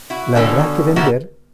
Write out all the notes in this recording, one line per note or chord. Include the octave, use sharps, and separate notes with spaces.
E4 F#4
B2 D3 C#4 A4
D3 A#3 B3 E4 F#4 G4